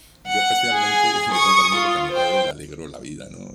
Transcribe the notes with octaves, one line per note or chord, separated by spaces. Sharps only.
F#5
G#4 G#5
C#6 D#6
F4
C5 G5